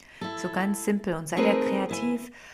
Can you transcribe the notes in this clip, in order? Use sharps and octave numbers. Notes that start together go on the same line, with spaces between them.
E4 A4
A3 C4 D#4 G#4 A#4 B4
D2 E4 G#5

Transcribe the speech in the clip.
So ganz simpel und sei da kreativ